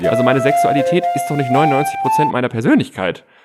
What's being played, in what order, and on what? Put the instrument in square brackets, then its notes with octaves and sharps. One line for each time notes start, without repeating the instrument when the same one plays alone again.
[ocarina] E5
F5
C5
F5
G5
A5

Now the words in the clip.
Ja. Also meine Sexualität ist doch nicht 99% meiner Persönlichkeit.